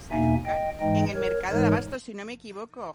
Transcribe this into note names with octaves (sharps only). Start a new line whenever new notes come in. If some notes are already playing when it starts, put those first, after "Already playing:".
E2 B2 A#3 D#4 E5 G#5
D#5 G5
G#2 E3 G#3 D#4 D#5 G5
A#4 C#5
G#2 E3 G#3 D#4 A#4 C#5